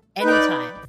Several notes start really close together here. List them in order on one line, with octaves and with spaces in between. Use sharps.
B4 D#4 G5 D5